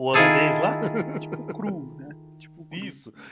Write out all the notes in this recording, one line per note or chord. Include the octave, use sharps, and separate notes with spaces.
D#3 E4 F4 G#4 A4 A5